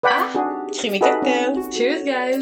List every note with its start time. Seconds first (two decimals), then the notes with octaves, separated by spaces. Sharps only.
0.03 B4 D5 F#5 G5 B5
0.35 D4 F#4 G#4
1.01 F#4 G#4 A4 B4 D#5
1.22 C#4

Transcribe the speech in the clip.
Ah! Crémé cocktail. Cheers, guys!